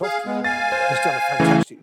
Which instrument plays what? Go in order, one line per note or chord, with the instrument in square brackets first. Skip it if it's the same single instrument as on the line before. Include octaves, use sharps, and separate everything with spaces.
[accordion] G#4 F5
G#3 B3
[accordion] F5 G#5 [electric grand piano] A6
[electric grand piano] C5
C#3 E3 A3